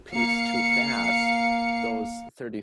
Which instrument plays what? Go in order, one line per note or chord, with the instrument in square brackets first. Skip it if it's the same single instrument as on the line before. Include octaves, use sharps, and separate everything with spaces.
[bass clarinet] A#3 [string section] F5 C#7